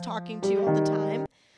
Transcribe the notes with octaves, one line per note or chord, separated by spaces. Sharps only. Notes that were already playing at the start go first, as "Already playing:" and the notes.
Already playing: F3
G3
D#3